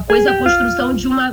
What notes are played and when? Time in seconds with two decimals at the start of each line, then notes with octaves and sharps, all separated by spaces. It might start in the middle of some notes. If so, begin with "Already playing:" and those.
0.10 G#4
0.28 G4
0.46 F4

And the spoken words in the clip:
coisa a construção de, uma,